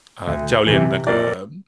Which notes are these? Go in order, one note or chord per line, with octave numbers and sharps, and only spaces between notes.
D2
C3 E3
A#2 A#4 D5